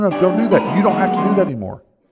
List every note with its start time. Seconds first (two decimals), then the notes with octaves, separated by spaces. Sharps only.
0.11 D4 G4 D5 G5 G#5
0.34 A3 E4
0.51 A#4 G#5 A#5 B5
0.65 G2 D#3 A3 B3 D#4 F4
0.88 F#3 G#3 A#3 B3 E4 F#4
1.17 E3 G3 C#4 C6